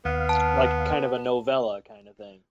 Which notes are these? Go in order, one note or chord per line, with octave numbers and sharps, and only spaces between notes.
D#2 B3 F5
A5